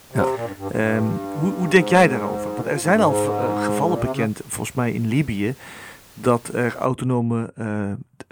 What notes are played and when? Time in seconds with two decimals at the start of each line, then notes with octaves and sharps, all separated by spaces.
0.12 C3
0.34 A#2
0.45 G2
0.56 G2
0.68 F2
0.79 G2
1.68 G#2
2.57 A#2
2.67 F3
2.79 G#2
2.90 G2
3.00 G#2
3.90 A#2
4.00 C3
4.12 C#3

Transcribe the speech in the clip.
Ja. Um, hoe, hoe, denk jij daarover? Want er zijn al gevallen bekend, volgens mij in Libië, dat er autonome uh,